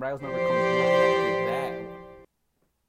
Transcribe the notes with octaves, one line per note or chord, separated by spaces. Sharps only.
E3 F3 G4 C5 D5